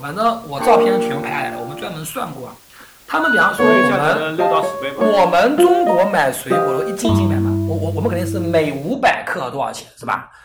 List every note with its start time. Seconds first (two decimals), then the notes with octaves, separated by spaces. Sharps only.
0.58 A#2 D4 G4 C#6
3.21 F#6
3.59 B3 C#5
4.38 G4 D#5 F5 A5
4.63 C#5
5.01 D4 C#5
5.58 F4 C5 F5
5.86 D#5 A#5
6.50 G4 C5 D#5 F5
7.05 G2 E4